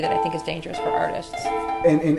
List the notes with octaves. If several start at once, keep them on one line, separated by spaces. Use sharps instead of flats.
E4 A4 G5
E4 A4 F5
F5
E4 A4 G5
G5